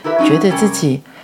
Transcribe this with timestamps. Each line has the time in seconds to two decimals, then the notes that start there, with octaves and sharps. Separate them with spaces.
0.04 E4 G4 A#4 B4 E5
0.18 F#3 C#4 D#4 F#4
0.49 F2 C3 G3 C#4 G4 A#4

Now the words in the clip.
觉得自己